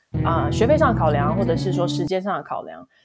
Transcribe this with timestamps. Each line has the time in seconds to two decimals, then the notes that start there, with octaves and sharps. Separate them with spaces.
0.14 F#1 E2 B2 D#3
0.32 E3
0.85 B1 A2
1.20 F3
1.28 A3
1.37 A#3
1.46 B3
1.55 D2 C#3 C#4
1.73 D4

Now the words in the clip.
啊学费上的考量，或者是说时间上的考量。